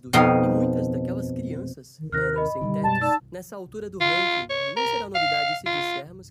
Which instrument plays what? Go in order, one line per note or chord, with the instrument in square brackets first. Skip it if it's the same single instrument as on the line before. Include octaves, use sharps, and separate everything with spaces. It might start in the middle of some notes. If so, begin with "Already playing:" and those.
[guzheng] F2 B2 F3 D#4 D#5 F5
[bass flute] D#3
[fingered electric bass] D#2 C3 D#3 [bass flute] A#4 [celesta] F6 F#6 A#6
[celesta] D#5 B5
[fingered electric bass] B2 D3 D#3 [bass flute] G3
[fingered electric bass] F#2 B2 G#3 [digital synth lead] A5
[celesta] D#4 E6 [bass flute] D5
[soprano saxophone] F4
C#5
A#4
F5
F4